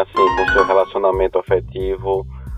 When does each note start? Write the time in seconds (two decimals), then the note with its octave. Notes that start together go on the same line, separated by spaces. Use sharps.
0.17 C6
0.27 A#5
0.37 G#5
0.48 F#6
0.58 C#6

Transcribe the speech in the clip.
Assim, com seu relacionamento afetivo